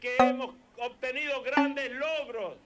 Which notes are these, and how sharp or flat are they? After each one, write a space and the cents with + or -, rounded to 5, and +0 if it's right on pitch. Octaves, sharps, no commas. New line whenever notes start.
B3 +25 C5 +15 D#6 +20
C#4 +0 D5 -45 A5 +0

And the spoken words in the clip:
que hemos obtenido grandes logros,